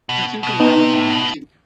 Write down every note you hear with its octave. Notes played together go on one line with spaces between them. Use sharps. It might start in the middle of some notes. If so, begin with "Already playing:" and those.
B2
B2
C3 B3 D#4
A2
B2